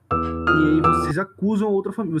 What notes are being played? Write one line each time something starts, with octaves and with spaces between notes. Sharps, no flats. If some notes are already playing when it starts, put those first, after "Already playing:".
E2 D6 E6
F3 D#6 F6
E2 D6 E6